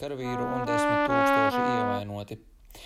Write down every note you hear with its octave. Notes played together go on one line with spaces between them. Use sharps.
B3
D4
C#4
B3